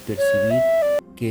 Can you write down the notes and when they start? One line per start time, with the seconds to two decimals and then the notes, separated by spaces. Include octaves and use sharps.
0.18 C#5
0.50 E5
0.82 D5